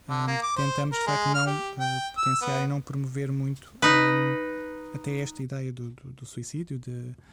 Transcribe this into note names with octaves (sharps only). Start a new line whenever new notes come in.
D3
A#3
D6
C5
A#4
G#3
F6
G4
G5
E6
B3
D#4 B4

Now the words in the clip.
tentamos de facto não uh, potenciar e não promover muito um, até esta ideia do, do, do, suicídio, de,